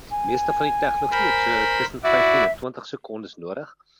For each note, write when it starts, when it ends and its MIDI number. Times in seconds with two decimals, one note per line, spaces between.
0.11 1.78 80
1.12 1.85 70
1.12 1.85 72
1.12 1.85 83
2.03 2.44 64
2.03 2.44 66
2.03 2.44 74
2.03 2.52 76